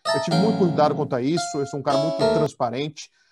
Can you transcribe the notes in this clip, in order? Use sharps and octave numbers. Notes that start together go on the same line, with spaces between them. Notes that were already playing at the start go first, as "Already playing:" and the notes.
D#5 E5 A5 A#5
A1 F#3 F5 G5
F5
C#4 E4
D#2 A3 A#4